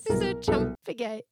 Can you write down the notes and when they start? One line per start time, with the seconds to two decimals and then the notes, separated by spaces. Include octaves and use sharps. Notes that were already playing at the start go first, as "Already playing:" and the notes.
0.09 C2 B2 F#3 A#4
0.48 C2 B2 F#3 A4